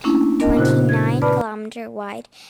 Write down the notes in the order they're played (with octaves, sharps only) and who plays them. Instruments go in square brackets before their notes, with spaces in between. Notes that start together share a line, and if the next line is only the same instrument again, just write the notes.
[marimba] A3 A#3 C#4 D4 E4
B3 D4 A#4 D#5 G5 A5
A#2 C#3 E4 F#4 C5 F#6
G#6
B4 D5 A5 B5 D6 F6